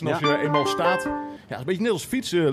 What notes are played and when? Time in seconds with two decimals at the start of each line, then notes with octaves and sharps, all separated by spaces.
0.24 D4 D6
0.45 D4
0.54 C6
0.65 G4
0.85 C5 A5
1.06 D4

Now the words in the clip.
En als Ja. je daar eenmaal staat. Ja, een beetje net als fietsen.